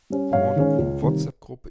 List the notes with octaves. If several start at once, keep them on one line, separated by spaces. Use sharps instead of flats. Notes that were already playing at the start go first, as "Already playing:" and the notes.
G3 C#4
G2 C#5 F5
D#3 G#3 C#4
C#2
C3 D#3 G3